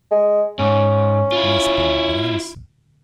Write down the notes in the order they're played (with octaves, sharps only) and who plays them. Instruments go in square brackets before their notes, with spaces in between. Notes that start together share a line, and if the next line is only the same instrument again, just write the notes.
[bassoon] G#3
[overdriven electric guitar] G#2 [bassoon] C#4
[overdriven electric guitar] E4 F4